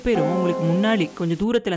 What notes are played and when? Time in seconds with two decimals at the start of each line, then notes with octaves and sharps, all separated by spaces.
0.14 G#3 A3 C4 G4 C5 F#5